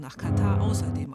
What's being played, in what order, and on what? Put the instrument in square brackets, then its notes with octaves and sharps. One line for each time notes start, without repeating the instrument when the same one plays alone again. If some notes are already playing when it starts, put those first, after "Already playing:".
[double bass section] E2 G2 C3